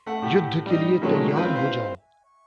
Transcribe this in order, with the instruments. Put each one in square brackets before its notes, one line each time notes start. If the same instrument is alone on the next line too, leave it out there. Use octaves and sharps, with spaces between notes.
[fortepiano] A3 F#5
A2 G4 F#5
G3 D#4
A#2 D#3 F#3 G#3 A3 C#4
C4 E4 F4 B4
C5 F5